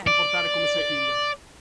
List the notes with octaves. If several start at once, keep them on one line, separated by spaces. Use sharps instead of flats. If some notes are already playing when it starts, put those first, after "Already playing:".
D5